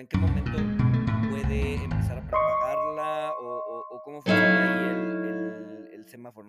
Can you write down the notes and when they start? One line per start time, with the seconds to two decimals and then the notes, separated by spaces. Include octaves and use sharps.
0.14 F#2
0.27 C2
0.46 A#2
0.58 G#3
0.79 B2
0.93 A3
1.07 A2
1.23 A3
1.43 C2
1.62 E2
1.77 E2
1.91 G#1
2.33 D#5 C6 C#6
4.26 F#3 A3 D#4 E4 C#5 F5